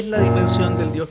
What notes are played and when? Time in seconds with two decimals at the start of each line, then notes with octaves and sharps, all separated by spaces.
0.15 F#2 A#2